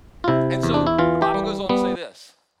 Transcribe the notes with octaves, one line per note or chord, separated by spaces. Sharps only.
F4
C3 E4
E2
D4
E4
E3 F4
G4
G3
G3 B3